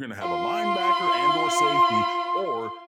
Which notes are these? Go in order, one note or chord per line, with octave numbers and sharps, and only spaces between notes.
F4 C6